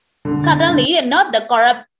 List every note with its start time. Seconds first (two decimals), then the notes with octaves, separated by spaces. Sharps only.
0.25 D3
0.44 A6
0.70 D3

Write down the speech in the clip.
suddenly not the corrupt